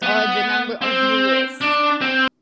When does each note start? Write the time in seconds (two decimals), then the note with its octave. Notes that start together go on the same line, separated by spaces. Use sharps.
0.02 B3
0.82 C4
1.61 D4
2.01 C4